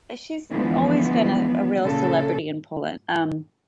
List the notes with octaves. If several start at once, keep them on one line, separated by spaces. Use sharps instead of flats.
D3 E3 F3 G#3 B3
A#2 C#3 A4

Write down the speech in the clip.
She's always been a, a real celebrity in Poland, um,